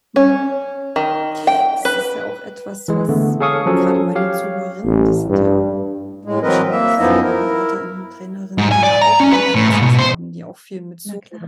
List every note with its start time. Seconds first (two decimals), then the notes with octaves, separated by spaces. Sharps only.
0.16 C#4
0.96 D#3
1.47 G5
1.85 B4
2.88 E3 G#3
3.09 D3 A3 B3
3.40 G#4 A4 C#5 F5 C#6 D#6
3.66 F3 F#3 C#4 A4
4.15 G4 C#5 F5
4.85 A1
5.30 G2
6.25 A2 G#3
6.43 E3 F#3 C4 A#4 B4 D#5
6.71 A#3 E5
6.99 F#2 F3 B3 D#4 E4 D#5
7.22 E4 A#4
8.58 G#2
8.72 G#5
8.83 D5
9.02 A#5
9.20 C#4
9.33 B4
9.55 A2
9.69 G#2
9.82 B2
9.99 C5